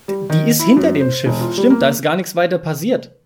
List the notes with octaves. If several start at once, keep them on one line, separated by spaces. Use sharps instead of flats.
G3
D#3
E4
F#2
C5
E1
F4
G3
A#3